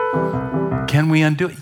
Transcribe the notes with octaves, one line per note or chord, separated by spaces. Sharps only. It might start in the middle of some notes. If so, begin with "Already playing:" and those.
Already playing: A4 B4
C3 E3 G3
C2
C3 E3 G3
C2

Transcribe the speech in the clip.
Can we undo it?